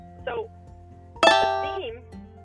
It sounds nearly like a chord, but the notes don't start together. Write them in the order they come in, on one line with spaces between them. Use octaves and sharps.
E5 A5 G4